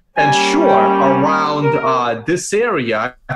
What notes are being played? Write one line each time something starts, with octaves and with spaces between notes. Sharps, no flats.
G3 A#3 C#4 G#5
G5
A#4